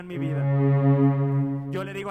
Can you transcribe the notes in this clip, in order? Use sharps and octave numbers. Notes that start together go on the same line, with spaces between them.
C#3